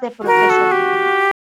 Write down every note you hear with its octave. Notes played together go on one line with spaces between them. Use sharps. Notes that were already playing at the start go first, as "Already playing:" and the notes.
F#4 A#4
A4
G4